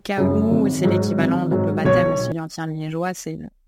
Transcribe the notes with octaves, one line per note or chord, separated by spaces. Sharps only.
F#2 C#3
G#1
G#2 F#3
G#1
G#2 F#3
B1 C#5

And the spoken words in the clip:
cas où, c'est l'équivalent. Donc le baptême tient liégeois, c'est